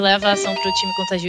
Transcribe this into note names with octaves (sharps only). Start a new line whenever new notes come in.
D#5
G4
E5
A#5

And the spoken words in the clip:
leva a ação para o time contagia